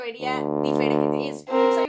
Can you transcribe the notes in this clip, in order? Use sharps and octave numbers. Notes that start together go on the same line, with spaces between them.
D2
C4 A#4